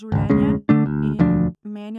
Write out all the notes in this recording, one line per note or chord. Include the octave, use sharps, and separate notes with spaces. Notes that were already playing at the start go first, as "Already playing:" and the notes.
G#1 C#2
F1 D2 G#3 C#4
D3 A3 D4
D2
E1 D2 F3 D4